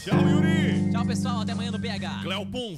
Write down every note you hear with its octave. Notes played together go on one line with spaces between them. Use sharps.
G2 D3 F3